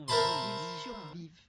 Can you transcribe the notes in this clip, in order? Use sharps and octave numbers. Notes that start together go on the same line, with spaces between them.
A#4 C5 E5 A5 B5 C6